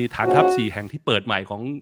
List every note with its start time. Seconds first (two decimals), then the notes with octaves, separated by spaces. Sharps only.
0.24 G#2 F3 A#3 C#4 F#4